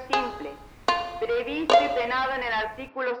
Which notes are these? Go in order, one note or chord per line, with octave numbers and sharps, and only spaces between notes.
G#4
F4
C#5 D5 F5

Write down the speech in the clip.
simple, previsto y penado en el artículo